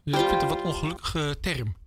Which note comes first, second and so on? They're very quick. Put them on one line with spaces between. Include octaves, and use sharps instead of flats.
G3 C5 F4